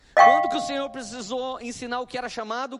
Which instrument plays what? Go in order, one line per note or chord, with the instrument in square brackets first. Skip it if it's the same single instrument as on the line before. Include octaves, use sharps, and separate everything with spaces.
[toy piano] D#5 F5 G5 C#6